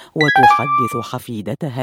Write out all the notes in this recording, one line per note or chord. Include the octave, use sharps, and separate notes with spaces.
B6
G#6
G5
G#5
D6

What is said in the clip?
وتحدث حفيدتها